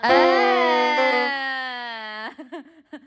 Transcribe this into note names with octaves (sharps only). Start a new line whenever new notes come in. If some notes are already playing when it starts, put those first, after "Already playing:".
C4 F4
B3
C4
B3